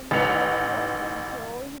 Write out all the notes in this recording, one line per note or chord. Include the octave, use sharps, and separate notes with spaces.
A1 D#3 B4 C#7 F7